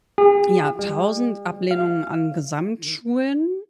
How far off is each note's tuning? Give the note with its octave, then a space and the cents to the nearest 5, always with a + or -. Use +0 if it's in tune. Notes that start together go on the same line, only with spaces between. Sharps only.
G#4 -45
G3 +45
F5 -20